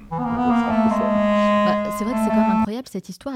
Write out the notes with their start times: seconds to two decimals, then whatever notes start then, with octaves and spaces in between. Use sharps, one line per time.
0.12 E3
0.19 B3
0.25 A#3
0.38 B3
0.51 A#3
0.71 A3
0.91 G#3
2.10 A3
2.29 A3